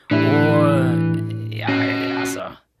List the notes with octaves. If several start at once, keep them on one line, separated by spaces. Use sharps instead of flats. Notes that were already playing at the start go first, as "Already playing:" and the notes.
A2 E3 D4 E4 G4
C#4 F#4 D#5